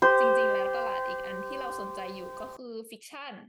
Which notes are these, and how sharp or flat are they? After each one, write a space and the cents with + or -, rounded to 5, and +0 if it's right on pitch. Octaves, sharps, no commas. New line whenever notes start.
G4 +0 C5 -20